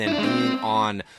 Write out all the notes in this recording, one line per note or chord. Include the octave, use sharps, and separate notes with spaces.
E4
D4
G#3
C4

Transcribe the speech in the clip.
then being on